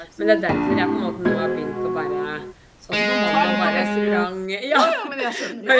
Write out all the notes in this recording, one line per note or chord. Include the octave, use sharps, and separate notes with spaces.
E4
A#1 D4
A2 C3
B2 G#3 C5 G#6
F#4
G#3